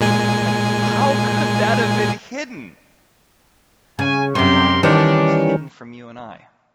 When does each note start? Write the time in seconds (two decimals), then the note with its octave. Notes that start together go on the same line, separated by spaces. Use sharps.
0.01 A#2 G#3 G#5
3.99 C#3 G#5
4.35 F#2 C3 G4 A#4 C6
4.83 D#3 E3 G3 C#4 D4 C5